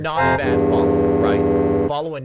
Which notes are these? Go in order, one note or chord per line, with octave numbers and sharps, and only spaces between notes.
F2 C3 C5 F5 G#5 A#5
E2 G2